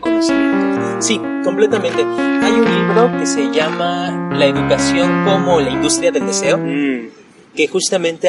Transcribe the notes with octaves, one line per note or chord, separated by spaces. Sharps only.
E4
C#4
G3
A#2
E4
C#4
G3
A#2
F4
C#4
A#3
F3
F4
C#4
A#3
F3
C#4
F3
C#3
C#2
C#4
F3
C#3
C#2
E4
C#4
G3
E3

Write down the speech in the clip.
conocimiento. Sí, completamente. Hay un libro que se llama La educación como la industria del deseo, Mm. que justamente